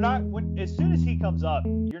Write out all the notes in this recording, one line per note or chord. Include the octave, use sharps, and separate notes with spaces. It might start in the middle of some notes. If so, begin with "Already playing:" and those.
Already playing: E2 G#3
E2
E2
E2
A3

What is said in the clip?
not when as soon as he comes up you're